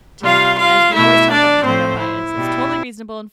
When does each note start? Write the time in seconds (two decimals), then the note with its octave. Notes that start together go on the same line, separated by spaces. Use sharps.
0.23 C3 G3 F4 F5
0.58 F4 F5
0.94 B2 A3 E4 E5
1.30 D4 D5
1.64 A2 F3 A3 C4 C5
2.00 E4
2.36 B2 G3